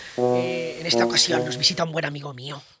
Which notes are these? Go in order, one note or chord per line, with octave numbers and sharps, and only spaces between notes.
B2
A#2
B2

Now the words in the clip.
Eh, en esta ocasión nos visita un buen amigo mío,